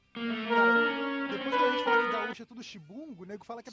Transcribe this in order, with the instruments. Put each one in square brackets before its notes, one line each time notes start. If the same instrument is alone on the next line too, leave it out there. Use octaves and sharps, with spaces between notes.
[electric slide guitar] A#3
A3
A#3
[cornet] A#4
[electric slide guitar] D4
C#4
C4
C#4
[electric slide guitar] D4 [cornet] B4
[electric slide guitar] B3 [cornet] A#4